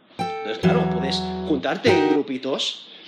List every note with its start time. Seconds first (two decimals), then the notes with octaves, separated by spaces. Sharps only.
0.19 A4 G5
0.63 E2 E3 F#3 F#4
1.86 D#4 F#4 G4 A4 A#4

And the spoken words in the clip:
Entonces, claro, puedes juntarte en grupitos,